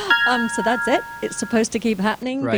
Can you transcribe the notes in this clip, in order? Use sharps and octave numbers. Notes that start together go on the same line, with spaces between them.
A#5 F6 G#6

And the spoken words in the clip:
Um, so that's it. It's supposed to keep happening Right.